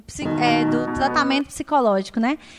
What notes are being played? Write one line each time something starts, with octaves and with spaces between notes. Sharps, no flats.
E3
B2 D#3
B2
B2
B2
B3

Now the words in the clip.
é, do tratamento psicológico, né?